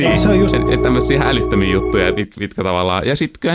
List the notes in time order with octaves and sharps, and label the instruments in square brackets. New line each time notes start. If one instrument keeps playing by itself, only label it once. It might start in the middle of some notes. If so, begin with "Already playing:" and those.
[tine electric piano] A#1 D#4 E5 [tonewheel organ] F#4 G#4 C#6